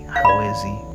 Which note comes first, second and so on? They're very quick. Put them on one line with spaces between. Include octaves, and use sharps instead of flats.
F5 C#5 B5 D5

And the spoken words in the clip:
hawezi